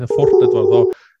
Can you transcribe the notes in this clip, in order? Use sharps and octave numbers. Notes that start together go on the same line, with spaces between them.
G#4 A#4
G4 A4
F#4 G#4
F#4 G#4
G#4
G4
F#4